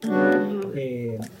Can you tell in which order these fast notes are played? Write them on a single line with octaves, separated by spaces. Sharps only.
D4 C#3 F#4 B3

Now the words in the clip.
Ujú. Eh,